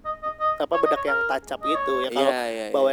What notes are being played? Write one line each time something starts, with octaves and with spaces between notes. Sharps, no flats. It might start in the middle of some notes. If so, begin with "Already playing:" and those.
D#5
D#5
D#5
C#5
D#5
C#5
A#4
D#5
C#5